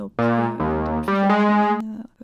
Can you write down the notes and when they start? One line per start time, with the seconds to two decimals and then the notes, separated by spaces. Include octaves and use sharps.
0.19 A#2
0.60 D#2
1.08 G3
1.29 G#3